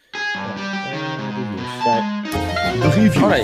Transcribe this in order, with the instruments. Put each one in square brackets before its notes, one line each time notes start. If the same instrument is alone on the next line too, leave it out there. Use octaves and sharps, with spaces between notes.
[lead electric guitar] G#4
G2
G3
G4
D#3
G#2
B2
A5
G#3
D#4
D#5
F#4